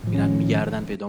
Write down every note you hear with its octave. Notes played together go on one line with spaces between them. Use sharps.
A2 D#3 F3 C#4